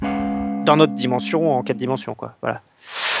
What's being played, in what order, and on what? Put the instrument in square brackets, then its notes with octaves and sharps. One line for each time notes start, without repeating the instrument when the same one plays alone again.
[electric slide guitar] G#3 C#4 B4 F5 F#5